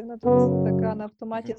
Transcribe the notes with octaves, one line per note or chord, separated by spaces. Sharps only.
F#2 C#3 F#3 B3